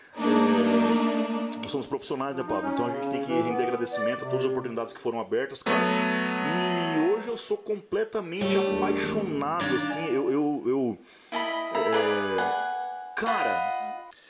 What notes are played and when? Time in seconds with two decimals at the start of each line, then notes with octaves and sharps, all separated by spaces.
0.18 A3 A#3 D4 D#4
2.30 F3
2.46 D#4
2.62 C#4
2.88 C#3
3.26 E3
3.48 B3
3.93 D5
4.21 C3
5.66 F#3 A3 B3
8.41 G3 A3 G4 C#5
8.67 E1 D4
9.03 G#1
9.60 D#3 D4 F4 D6 G#6 A6
9.90 D5 F5 G#5
11.32 E4 D#5 A5 B5
11.75 E5 A#5 B5
11.92 G#4 B4 D5 D#6
12.38 F#5 G#5
13.26 F4 D#5 F#5 B5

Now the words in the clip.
é, nós somos profissionais, né, Pablo? Então a gente tem que render agradecimento a todas as oportunidades que foram abertas, cara. E hoje eu sou completamente apaixonado, assim, eu. eu, eu é, cara.